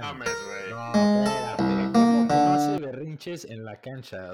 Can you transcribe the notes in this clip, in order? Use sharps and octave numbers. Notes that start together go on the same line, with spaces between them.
A#4
G#3
A4
C2
A#3
D3